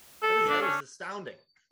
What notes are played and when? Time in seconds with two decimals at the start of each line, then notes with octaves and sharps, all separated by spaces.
0.23 A4
0.49 D4
0.62 C#4